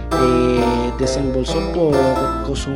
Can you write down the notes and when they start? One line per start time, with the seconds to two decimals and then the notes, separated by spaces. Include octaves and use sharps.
0.12 E3 E4 G4
0.57 A#3 D4
1.03 C3
1.48 E3 G3
1.93 C3 D4 F4
2.16 E4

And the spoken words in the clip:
eh, desembolsó por,